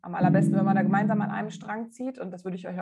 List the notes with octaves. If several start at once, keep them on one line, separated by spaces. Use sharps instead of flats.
D3 E3 F#3 G#3 C#4